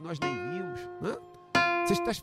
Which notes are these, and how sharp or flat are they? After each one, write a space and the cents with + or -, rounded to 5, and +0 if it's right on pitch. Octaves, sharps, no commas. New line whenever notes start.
F4 +35
F4 -15